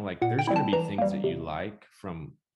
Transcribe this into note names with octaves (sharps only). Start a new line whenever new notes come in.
A#2 F#5
G5
G3 C4 E4
A5
E3 A#5
G3 A#3
C3